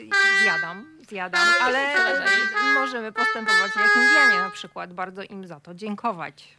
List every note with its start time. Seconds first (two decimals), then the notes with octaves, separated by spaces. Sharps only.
0.12 G4
1.34 F4
1.94 F#4
2.25 G4
2.56 G#4
3.17 A4
3.47 A4
3.77 G#4